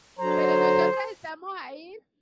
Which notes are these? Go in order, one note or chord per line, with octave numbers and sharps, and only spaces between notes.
D3 F#3 C5 A#5